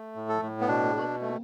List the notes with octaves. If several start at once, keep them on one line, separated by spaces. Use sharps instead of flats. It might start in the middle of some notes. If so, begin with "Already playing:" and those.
Already playing: A3
A2
A4
A2
B3
B2 D4
B2
A3